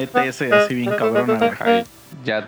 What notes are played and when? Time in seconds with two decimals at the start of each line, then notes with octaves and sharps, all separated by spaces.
0.15 B3
0.51 G#3
0.86 G3
0.90 G#3
1.03 A3
1.15 G#3
1.28 A3
1.41 A#3
1.66 A#3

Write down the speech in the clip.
ETS así bien cabrona, güey. Ay, ya